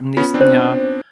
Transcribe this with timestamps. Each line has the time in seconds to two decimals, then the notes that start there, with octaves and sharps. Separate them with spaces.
0.17 B3 C#4 F4
0.34 C4 D4
0.41 C5